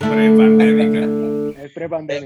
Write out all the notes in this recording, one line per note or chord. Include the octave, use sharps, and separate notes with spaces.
D3 A3 E4